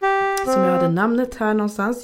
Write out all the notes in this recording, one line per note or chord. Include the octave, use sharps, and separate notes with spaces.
G4
C4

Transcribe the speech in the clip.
Som jag hade namnet här någonstans.